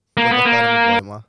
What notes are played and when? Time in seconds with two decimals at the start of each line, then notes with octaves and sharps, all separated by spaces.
0.17 A#3
0.31 B3
0.45 A#3